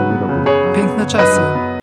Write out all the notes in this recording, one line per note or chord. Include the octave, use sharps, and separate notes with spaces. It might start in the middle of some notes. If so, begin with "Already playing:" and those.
Already playing: C#3 F#3 F#4 B4
B3
C#3
C#3 G#4 C#5
F#3
B3
C#3
F#2 B4 D#5
F#3
B3